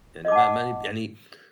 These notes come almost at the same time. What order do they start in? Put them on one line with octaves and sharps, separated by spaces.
D#5 D6 A5 F#5